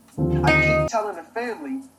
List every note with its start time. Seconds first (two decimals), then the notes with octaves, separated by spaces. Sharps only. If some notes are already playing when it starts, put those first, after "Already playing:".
0.18 D#2 D3 F3 C4 F4
0.47 D#4